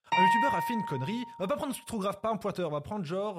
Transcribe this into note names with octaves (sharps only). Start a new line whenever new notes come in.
A#5 D7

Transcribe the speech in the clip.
Un youtubeur a fait une connerie. On va pas prendre un truc trop grave, pas un pointeur. On va prendre genre.